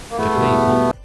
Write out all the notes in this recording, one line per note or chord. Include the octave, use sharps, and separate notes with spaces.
A#3
E2 A3 B3
B2 G3
E2
B2 G3